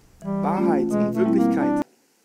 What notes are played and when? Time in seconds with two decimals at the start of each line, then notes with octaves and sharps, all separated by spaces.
0.22 E3 G3
0.57 A3 C#4 F4
0.90 B2 G#3
1.14 A3
1.25 G3 C4 E4
1.36 A#3
1.60 D4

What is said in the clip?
Wahrheit und Wirklichkeit